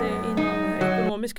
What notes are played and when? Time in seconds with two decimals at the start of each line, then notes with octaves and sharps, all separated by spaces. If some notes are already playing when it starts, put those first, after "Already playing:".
Already playing: F#2 B3
0.37 D#4
0.81 F#3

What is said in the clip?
eh, inom ekonomisk